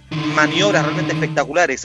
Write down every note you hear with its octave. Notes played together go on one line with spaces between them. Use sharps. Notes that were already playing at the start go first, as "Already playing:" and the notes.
D3 D#3